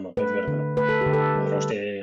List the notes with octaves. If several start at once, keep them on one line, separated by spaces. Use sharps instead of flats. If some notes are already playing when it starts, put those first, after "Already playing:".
A3 B4
D3
A3 B4
A4
D3 G4
A4
G3